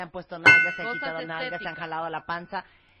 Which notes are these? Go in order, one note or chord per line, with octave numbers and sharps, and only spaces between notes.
F#6 C7 E7